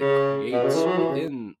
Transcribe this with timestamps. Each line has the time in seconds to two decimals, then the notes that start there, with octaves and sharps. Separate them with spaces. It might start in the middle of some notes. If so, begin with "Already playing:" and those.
Already playing: C#3
0.52 B2
0.63 C#3
0.74 E3
0.86 F#3
0.97 E3
1.09 C#3